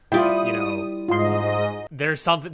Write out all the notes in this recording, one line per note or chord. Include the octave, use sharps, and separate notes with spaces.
G3 E4 F4 G4 G5 D#6
G#2 F4 D#5 C6